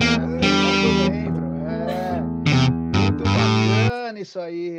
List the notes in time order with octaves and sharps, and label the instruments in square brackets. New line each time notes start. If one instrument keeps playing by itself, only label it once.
[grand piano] E2 [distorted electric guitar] A#3
[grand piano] D3 [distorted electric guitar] G3
[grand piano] E2
E2
A3
E2
[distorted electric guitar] D3
[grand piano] E2 [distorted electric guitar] C3
[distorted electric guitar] G2 [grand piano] D3
[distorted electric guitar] G2
[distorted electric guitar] A2 [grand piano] G3